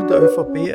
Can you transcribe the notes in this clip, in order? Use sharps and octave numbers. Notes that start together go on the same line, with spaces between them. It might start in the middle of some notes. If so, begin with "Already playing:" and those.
Already playing: D4 F#4
C#5
B4
C#4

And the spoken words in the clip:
in der ÖVP